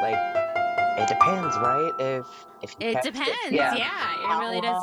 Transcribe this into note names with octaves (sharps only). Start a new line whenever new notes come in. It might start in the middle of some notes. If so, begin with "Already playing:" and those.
Already playing: G5
F5
E5
F5
F5
G5
D6
E6
E6
F6
F6
E6
B5